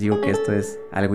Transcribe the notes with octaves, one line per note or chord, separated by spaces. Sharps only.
G#4
C#4
A4